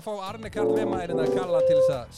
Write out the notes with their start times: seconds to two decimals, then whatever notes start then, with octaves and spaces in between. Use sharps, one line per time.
0.55 A#2 C#4 D4 A4
1.09 D2 C#3 B3 C4 G4 B4
1.49 C5